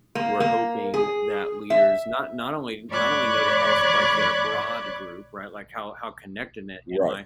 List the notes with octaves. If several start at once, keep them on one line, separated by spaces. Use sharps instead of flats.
A#3
A#3
G#4
E5
C#5 D5 B5 D6 F#6 G#6